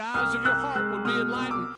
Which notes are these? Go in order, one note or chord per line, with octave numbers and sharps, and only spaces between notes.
C2 D#6 F6
C2 E6 F#6
G#3 E6 F#6
B2 D#6 F6
C2
D6 E6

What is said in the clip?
eyes of your heart would be enlightened